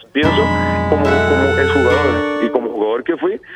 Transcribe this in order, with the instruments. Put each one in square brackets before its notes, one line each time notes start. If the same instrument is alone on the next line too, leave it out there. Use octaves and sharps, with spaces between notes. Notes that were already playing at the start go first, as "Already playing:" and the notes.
[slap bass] F2 B2 F#3 [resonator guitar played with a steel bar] D#3 F3 D4 [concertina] G#3 [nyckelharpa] B5
[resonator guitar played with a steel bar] E4 F#4 E5 [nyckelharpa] A4 F#5
[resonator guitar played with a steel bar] D4 A#4 [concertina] D5 C#6